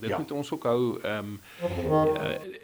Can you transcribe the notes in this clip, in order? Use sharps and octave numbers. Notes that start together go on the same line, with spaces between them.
F3
F#2
F2
E2
D#3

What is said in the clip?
Dit Ja. ja. moet ons ook hou ehm um, ja,